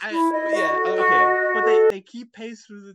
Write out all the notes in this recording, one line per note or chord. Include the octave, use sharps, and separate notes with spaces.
E4
D#5
F#4
A4
F#4
D#5
F#4
A4